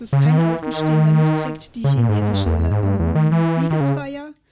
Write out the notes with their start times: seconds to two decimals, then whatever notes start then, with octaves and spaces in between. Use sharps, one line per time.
0.13 C#3
0.26 D#3
0.38 E3
0.62 D#3
1.84 C#3
1.98 A#2
2.09 G#2
2.22 G#2
2.33 G2
2.46 E2
2.59 E2
2.71 G#2
2.83 G2
3.00 E2
3.15 D#3
3.32 E3
3.70 D#3
3.81 C#3